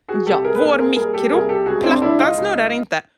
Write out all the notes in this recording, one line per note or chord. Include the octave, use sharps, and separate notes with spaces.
F#4 G#4
C2 G4 A4
G#4 A#4
B4
A#2 G#4 A#4
G#4 A#4
G3 G#4 A#4
G4 A4
C2 G#4 A#4
G4 A4
C#2 F#4 G#4
C4 D4
C#2 D4 E4
D#4 F4
C#2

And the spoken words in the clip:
Ja. Vår mikro, plattan snurrar inte